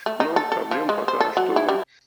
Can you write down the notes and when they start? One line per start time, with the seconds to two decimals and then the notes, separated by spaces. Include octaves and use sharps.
0.06 A3
0.20 D#4
0.36 A4
0.52 A4
0.71 F3
0.89 G#3
1.08 C5
1.20 A4
1.37 F#3
1.56 E4
1.68 G3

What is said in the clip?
Но проблем пока что